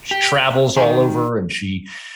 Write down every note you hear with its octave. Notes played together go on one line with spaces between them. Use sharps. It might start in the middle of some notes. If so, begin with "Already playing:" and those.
G4
D#3 G#4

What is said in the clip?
She travels all over and she,